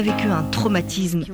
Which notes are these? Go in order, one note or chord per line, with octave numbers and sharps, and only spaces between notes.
G#2 C4